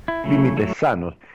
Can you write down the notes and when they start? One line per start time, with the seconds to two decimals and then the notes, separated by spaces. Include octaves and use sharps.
0.08 E4
0.24 C#3 F#3 A3
0.57 F#3 A3